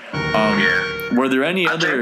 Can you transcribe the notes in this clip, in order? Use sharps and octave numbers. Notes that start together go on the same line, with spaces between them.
D1 D#2 A#4 A#5 C#6 F#6